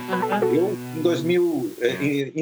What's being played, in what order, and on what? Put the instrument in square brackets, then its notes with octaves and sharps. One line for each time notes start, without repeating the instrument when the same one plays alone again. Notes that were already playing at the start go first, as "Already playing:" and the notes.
Already playing: [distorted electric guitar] B2
[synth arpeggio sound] B4
A4
G#4
F#4 A4
[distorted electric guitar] F#2